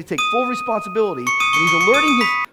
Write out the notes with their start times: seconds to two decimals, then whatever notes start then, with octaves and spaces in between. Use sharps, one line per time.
0.18 D#6 D#7
1.27 C#6 C#7
1.40 D#6 D#7
1.53 C#6 C#7
1.67 C#6 C#7
1.81 C#6 C#7
1.94 D#6 D#7
2.08 D#6 D#7
2.21 B5 B6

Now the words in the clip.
to take full responsibility, and he's alerting his